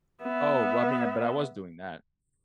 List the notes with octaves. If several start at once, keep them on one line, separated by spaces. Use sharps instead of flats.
B3 E5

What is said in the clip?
Oh, well, I mean, but I was doing that.